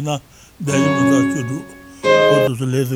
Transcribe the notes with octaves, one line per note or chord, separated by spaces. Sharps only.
F#2 C#3 F#3 C#4 C#5
D#3 G#3 D#4 G#4 C5 C#5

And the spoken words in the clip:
nā dē jī mē tā chū rū